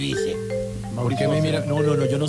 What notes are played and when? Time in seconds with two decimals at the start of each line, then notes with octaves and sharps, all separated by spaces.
0.12 G4
0.17 G3 A4
0.34 A2
0.50 G3 C5
0.67 A2
0.84 G3 G5
1.01 A2
1.11 F5
1.17 G3 D#5
1.34 A2
1.51 F3 D5
1.67 A2 D5
1.77 A4
1.84 F3 A#4
2.01 A2 C5